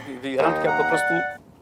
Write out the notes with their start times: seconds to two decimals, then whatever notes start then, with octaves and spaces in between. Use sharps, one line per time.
0.40 D#2 D#4
0.67 F#5 A#5
0.92 D5